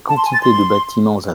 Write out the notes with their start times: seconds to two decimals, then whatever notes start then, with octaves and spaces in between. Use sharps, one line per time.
0.09 A5
0.17 C6
0.25 G#5
0.33 A6
0.42 C6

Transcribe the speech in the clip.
quantité de bâtiments à